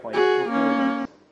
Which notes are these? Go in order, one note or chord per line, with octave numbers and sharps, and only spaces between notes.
F#4 G#4
A#3 C#4